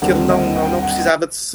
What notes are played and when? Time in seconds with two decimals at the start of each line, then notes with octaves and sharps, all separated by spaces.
0.02 D#2 D3 G3 C4 F#5
0.29 D#5
0.55 F#5
0.62 G5
0.69 F#5
0.82 F#5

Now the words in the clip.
que ele não, não, não precisava de,